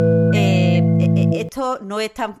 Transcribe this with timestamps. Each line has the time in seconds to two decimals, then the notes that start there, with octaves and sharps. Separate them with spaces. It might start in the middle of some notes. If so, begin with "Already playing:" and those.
Already playing: A2 E3 A3 B4
0.35 F5